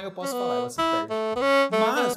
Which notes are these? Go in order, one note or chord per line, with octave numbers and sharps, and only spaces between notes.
C#4
B3
E4
A3
B3
C#4
A3
B3